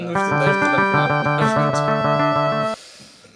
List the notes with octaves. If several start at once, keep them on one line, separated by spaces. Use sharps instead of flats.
G3 G5
D3
G3
D4
G3
D3
D3
D3
A3 E5
D3
D3
A3
D3
D4
D3
A3